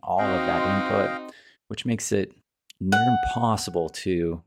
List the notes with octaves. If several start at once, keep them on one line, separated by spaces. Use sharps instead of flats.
C4 D#4 F#4 C5 D#5 F5 G5 C6
F#5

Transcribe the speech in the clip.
all of that input, which makes it near impossible to